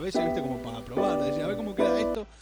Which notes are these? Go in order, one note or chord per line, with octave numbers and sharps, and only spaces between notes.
B3 G4 E5
B3 D4 G4 D5
B3 E4 B4 D5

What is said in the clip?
veces, viste, como para probar, decir, a ver cómo queda esto,